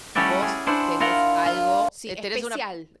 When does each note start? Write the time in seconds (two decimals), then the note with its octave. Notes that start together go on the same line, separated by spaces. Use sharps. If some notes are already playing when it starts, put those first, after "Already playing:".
0.15 G3 A3 C#4 E4 F#4 D5
0.42 G#4
0.66 D4 E4 C5 F#5
1.00 E4 F4 A#4 F#5 A#5
1.46 F4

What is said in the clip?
vos tenés algo sí, eh, especial.